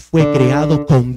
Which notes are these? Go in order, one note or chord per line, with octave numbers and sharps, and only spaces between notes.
D3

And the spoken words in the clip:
fue creado con